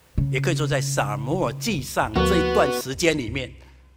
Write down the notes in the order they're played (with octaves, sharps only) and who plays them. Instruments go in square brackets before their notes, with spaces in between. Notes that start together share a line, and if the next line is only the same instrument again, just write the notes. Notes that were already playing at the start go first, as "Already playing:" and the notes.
[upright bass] C#3
[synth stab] D2 F3 A#3 [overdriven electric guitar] B3 [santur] F#4